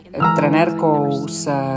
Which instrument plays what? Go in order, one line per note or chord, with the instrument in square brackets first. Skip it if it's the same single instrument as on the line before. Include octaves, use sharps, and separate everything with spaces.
[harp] E3 G#3 [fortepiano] A#5 E6 F6